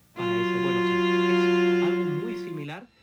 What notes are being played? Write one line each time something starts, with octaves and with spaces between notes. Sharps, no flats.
F#3 F4